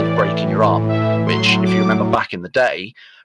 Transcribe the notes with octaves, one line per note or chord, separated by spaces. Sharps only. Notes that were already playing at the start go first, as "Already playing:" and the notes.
Already playing: A2 E3 D5
E5
A2 F#3 C6
D6